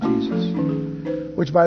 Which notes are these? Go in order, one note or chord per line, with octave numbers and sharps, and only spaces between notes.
A3 A#3 C#4 E4 F#4
F3 A3 A4
D#3 C#4 D#4
G#4
D#4 B4 C5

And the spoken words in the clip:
Jesus, which, by